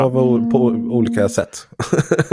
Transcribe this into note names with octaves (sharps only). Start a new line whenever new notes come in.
A#3
A#3